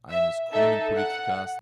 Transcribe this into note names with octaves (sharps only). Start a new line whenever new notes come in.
E5
D#4 A4 E5
F#5